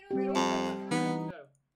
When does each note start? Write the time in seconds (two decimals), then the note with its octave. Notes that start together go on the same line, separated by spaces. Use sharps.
0.11 G3 C4 G4
0.35 F2
0.91 E3 B3 D#4